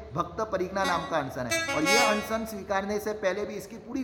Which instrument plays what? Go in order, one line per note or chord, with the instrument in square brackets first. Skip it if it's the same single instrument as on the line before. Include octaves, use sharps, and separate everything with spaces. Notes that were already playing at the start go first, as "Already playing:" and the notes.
[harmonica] C#4
E4
C#4
C#4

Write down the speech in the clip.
भक्त परिज्ञा नाम का अनशन है। और ये अनशन स्वीकारने से पहले भी इसकी पूरी